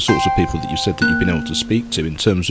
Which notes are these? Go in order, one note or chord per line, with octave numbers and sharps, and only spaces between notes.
C5 G5 C6
A#3 F#6